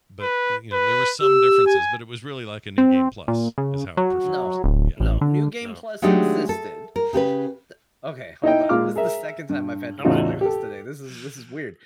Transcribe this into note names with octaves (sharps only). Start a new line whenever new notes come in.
B4
B4
G4 E6
G#5
C4
A#2
C#3
F#3
D1
A1
D3
F#3 G#3 A3 D4 D#4 G4
A4
A#4
C#3 G4 A#4 B4
D#4 E4 D#5 G5
A#2 G#3 F4 F5 D6 F6
G#4 A#4 E5
G2
E2 A2 C#3 D#4 F4 F#4
G4 A4